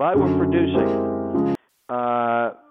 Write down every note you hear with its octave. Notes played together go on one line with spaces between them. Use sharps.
F#2 D3 F#3
G#3 C4 E4 G4 A#4
C#3 F3 G#3